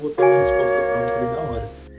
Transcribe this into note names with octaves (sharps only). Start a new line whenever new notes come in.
A#3 F#4 C#5 G#5